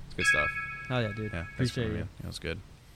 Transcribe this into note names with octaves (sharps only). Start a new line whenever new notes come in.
E6 G#6 C#7 D#7